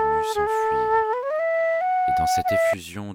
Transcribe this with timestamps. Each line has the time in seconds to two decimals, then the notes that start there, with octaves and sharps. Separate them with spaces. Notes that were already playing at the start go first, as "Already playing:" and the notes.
Already playing: A4
0.35 G#4
0.47 A4
1.13 B4
1.23 C#5
1.30 D#5
1.39 E5
1.81 F#5
2.44 F#5
2.49 E5